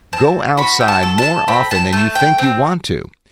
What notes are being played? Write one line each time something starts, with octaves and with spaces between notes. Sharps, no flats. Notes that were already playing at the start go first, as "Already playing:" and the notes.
C4 A5
F#4 B5
G5
A5
A4
A5
C4 B5
A5
A3 A5
G5
C4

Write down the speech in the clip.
Go outside more often than you think you want to